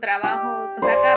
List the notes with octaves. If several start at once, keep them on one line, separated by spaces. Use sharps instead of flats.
G4
C5 D5 G#5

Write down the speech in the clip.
trabajo, pues a cada